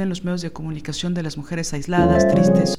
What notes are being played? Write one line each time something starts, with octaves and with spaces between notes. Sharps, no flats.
D#2 E3 F#3 A3 C#4 F4
G3 C5 E5 A6
C#3 F3 G3 C#5
C4 G#4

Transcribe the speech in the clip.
en los medios de comunicación de las mujeres aisladas, tristes,